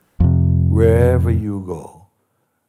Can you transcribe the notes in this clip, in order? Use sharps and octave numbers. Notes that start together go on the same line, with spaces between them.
F2 C3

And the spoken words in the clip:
Wherever you go,